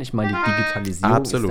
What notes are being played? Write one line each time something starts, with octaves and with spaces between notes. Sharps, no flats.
G4
F4
D#4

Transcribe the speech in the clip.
Ich meine, die Digitalisierung Absolut.